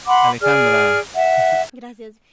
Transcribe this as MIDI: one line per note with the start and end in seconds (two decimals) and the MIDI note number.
0.06 0.29 78
0.06 0.29 83
0.06 0.29 84
0.06 0.29 86
0.41 0.98 68
0.41 0.98 74
0.41 0.98 89
1.15 1.61 76
1.15 1.61 78